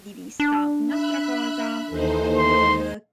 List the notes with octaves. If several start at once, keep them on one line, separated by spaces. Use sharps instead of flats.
D4
E5 B5 F#6
D#2 E3 A#3 D#4 A4 C5
C6